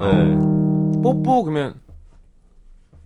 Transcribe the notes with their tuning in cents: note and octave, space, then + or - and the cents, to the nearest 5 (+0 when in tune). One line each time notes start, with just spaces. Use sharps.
D#3 +0 G3 -20